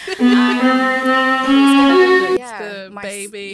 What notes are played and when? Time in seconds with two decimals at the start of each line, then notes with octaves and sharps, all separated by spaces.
0.20 B3
0.62 C4
1.05 C4
1.48 C#4
1.89 F#4